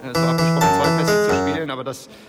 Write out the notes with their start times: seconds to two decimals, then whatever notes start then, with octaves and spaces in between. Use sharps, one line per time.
0.15 E3
0.38 E3
0.61 F#2 A5
0.84 E3
1.08 G#3
1.30 F#2